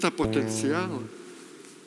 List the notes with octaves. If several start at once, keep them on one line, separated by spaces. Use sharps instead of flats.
A2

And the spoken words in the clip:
tą potencialą.